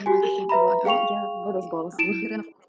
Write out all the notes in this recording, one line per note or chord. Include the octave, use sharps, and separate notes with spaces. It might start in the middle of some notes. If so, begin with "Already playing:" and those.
F#4 G4 G#5
B4 E5 A#5 B5
G#4 F5 G5 C#6 F7
E4 D7 E7